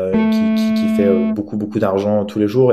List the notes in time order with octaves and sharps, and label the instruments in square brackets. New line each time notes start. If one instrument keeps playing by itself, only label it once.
[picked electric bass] A3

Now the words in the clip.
qui, qui, qui, fait beaucoup beaucoup d'argent tous les jours.